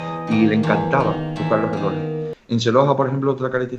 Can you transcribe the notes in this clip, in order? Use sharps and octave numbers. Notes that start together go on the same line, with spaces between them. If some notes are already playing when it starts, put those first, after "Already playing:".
Already playing: E2 D#5
D#3 A#3
E2
D#3 A#3
E2 E5
D#3 A#3